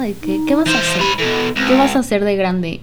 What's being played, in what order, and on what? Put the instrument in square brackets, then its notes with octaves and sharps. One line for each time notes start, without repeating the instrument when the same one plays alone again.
[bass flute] D#4
[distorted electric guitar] E3 C5
[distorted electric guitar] G#2 B5 [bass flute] G4
[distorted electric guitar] B2 E3 [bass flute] A4
[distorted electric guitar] C#2 [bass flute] C4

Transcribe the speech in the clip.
De que, ¿qué vas a hacer? ¿Qué vas a hacer de grande?